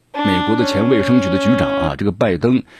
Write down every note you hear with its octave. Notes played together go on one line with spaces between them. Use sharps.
D4
C#4